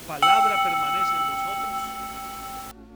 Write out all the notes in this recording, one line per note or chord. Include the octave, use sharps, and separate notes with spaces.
G5 E6 C#7 F#7